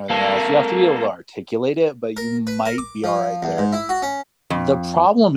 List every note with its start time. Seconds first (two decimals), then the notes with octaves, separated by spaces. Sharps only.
0.10 A#3 A4
2.17 A#4
2.47 B4
2.65 A#4
2.78 D6
3.04 F3
3.43 E2
3.58 G#2
3.73 E4
3.89 F#4
4.02 C#4
4.50 F2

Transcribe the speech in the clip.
everything else, you have to be able to articulate it, but you might be all right there. The problem